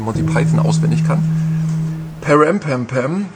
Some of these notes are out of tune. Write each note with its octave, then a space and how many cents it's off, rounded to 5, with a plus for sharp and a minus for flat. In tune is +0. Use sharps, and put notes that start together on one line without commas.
D#3 +45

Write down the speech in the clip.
Monty Python auswendig kann. Param pam pam.